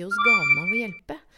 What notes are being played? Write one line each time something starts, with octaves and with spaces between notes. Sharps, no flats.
F6
D6
D7